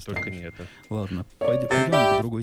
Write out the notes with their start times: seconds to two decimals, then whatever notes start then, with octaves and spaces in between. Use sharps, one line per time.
0.16 C7
1.41 C#5 D5
1.71 C3 A6
1.92 G4 D5 E5 B5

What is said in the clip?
только не это. Ладно, пойдем, пойдем к другой